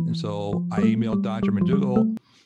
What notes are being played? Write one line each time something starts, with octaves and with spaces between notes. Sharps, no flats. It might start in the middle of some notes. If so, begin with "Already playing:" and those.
Already playing: E3
F3
G3
A3
G3
G3
F3
G3
A3